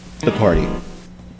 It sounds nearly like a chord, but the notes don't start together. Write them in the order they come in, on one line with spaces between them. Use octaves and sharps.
D#3 G#3 G3 B3 F3